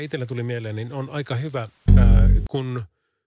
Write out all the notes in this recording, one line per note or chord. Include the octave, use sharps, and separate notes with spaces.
F#1